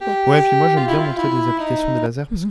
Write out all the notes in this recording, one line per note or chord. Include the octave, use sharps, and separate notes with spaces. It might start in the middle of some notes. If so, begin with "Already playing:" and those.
Already playing: G4
F4
E4
F4
E4
D#4